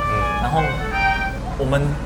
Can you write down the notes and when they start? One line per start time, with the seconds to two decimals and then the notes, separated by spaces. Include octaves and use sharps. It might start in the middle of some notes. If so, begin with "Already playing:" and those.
Already playing: D5
0.21 G#5
0.57 C5 F#5
0.80 A4
0.92 D#4 G5